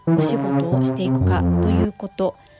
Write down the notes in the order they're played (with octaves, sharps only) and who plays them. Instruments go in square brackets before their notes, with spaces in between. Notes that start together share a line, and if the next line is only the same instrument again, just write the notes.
[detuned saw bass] E3
D#3
C#3
C3
C3
F#2
F2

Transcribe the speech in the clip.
お仕事をしていくかということ